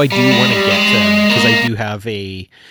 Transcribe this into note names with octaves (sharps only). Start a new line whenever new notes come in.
G3
G#3
G3
G#3
A#3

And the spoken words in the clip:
I do want to get because I do have a